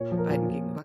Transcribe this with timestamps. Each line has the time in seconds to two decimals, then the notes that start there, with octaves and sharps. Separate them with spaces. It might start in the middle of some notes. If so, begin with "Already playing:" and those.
Already playing: A#2 C#5
0.11 F3
0.18 A#4
0.30 A#2
0.49 A#2